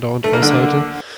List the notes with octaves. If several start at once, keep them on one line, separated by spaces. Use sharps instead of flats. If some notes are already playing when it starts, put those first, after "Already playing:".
A3
A#3
D3